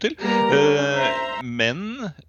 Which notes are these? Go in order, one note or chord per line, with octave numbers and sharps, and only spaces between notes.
G3 A#3 B3 A#4 A#5
C#4 D4
C5 E5 A#5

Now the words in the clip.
til. Men